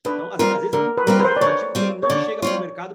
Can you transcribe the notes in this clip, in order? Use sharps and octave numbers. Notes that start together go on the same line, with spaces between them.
D3 B4
G3 C4 F4 A#4
D3 A#4
B4
G3 C4 F4 A#4
B4
C5
D5
D3 C#5
G3 C4 F4
C#5
D3 D5
G3 C4 F4 C#5